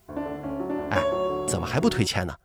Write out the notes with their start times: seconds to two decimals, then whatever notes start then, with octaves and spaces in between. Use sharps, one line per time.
0.08 D2
0.16 D4
0.25 D3
0.43 D2 C#4
0.60 F#3
0.70 D4
0.78 D2
0.94 D2 C#5
1.12 F#3
1.29 D3
1.48 E1
1.64 D2
1.82 F#3